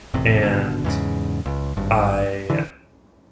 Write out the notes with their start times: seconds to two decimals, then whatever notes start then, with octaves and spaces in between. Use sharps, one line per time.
0.14 E1 A1 C3
0.42 G#1 B2 D3
0.84 E2 G#2 C#3
1.46 C#2
1.77 G#1 G2
2.50 D3 E3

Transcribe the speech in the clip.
And i